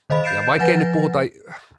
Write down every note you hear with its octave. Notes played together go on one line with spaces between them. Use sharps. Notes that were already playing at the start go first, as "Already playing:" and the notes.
D#3 C5 D#5 F5 B5
G6 A6 C7 D7 E7
F3 B4 F#5 G#5 A6 A#6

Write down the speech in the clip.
Ja vaikkei nyt puhuta